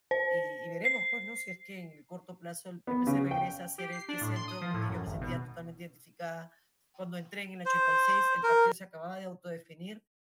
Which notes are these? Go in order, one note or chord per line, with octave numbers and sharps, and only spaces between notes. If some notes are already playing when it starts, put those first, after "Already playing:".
C5
C7
B3
C#3
G5
G4
C7
D4
A2
C6
D#6
F3
A2
F#2
G#1
B2
C5
A#4